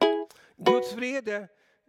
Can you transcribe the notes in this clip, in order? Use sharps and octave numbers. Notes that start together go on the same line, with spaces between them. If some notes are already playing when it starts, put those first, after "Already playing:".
E4 G#4
F#4 B4